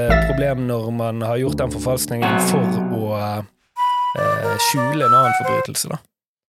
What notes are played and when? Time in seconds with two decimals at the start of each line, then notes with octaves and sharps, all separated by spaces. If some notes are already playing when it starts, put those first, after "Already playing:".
0.09 A1 E5 A6
1.46 D2
2.22 B1 C3 F#3 F#4
3.77 B5
4.16 D5
4.43 A#4
4.58 A#5
4.76 D5
5.01 E6
5.23 F#5
5.44 C5